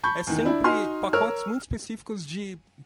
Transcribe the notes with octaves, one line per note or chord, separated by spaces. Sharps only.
A5 B5 C#6 G6
E2 D#3
D4 E4
D#4 F#4 G#5 C6 F6
A#4 C#5 E6 F6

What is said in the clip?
É sempre pacotes muito específicos de